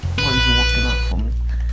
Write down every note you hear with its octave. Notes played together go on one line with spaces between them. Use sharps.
B4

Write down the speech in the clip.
but it's working out for me.